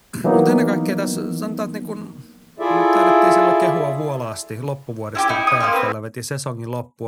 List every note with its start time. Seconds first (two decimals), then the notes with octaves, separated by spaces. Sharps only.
0.24 E3 F#3 A#3 B3 D#4
2.59 E4 F4 G#4 A4 D5 E5
5.15 E4 F#4 G4
5.29 D#4 E4
5.47 D#6
5.60 A#3 C4 C6 F6
5.73 C4 B4